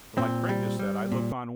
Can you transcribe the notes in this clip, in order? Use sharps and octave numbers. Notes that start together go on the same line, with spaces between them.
A#2 C4
G3
G3
A#2